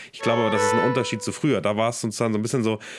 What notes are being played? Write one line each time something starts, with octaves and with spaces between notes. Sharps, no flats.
A4 C#5
A4 B4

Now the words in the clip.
Ich glaube aber, das ist ein Unterschied zu früher. Da war es sozusagen so ein bisschen so,